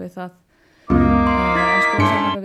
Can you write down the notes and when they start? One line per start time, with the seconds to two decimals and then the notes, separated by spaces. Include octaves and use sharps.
0.90 C#2 F#2 A#3 B3 D#4 D6
1.27 F5 C6
1.55 E4 G#6 B6
1.98 G2 A3 C#4 C6 C#7